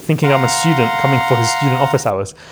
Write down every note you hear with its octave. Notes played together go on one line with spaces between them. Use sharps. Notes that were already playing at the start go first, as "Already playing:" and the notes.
F5 F#5 A#5 C6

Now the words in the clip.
Thinking I'm a student coming for his student office hours.